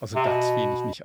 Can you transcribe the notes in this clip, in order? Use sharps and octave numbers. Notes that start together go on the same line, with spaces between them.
C3
B2